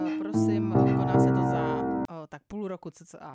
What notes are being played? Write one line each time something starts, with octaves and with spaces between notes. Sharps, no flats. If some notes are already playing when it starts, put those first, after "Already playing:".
Already playing: D#4
A2
C2
C2